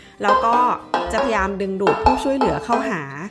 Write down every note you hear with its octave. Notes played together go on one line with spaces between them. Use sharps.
C5
D#3
F3
C#5
A4
A5
A4
A3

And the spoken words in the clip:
แล้วก็จะพยายามดึงดูดผู้ช่วยเหลือเข้าหา